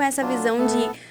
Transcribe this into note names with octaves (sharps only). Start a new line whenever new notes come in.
F#3 D4 F4
A3 B3 A4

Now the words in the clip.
essa visão de